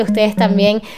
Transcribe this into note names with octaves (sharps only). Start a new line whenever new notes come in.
G#3
F#3